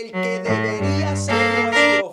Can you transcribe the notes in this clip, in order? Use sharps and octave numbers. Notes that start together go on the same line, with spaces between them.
F#3
A2
G2
A#3 A4
D4 A#4